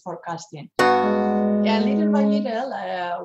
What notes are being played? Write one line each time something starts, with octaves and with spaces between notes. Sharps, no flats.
G2 B3 F#4
G#3